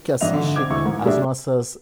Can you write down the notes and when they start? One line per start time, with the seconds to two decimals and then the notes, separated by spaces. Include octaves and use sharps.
0.21 G#1 D4 D#5 E5 F7
0.33 D3
0.56 C4 D6 G#6
0.70 E1 D2 E4 C#6
0.86 G#2
1.05 G3 G#3 D4 E5